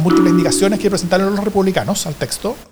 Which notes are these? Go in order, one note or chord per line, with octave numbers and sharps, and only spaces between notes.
D4 E4 F#4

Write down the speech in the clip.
múltiples indicaciones que presentaron los republicanos al texto,